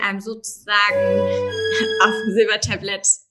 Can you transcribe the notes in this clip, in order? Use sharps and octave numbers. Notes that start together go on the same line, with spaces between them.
G2 B4 C#5
A4 G#6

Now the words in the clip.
einem sozusagen auf dem Silbertablett